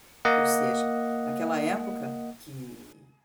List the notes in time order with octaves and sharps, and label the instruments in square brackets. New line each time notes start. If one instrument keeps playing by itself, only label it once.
[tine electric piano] A#3 D#5 F#5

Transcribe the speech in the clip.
Ou seja, naquela época que